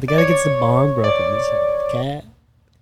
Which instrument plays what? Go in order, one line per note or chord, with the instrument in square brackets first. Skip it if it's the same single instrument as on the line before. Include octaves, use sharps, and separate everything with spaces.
[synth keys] D5
C#5
D5